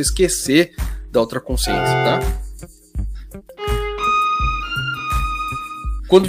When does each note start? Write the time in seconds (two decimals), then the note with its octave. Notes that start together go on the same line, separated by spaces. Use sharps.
1.66 C3 F3 A4 F5 F#5
3.58 G#4
3.98 D#6
4.65 F6
4.96 D#6